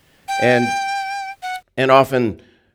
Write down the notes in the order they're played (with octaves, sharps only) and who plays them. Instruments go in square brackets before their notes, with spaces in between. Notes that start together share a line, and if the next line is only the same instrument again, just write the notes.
[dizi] G5
F#5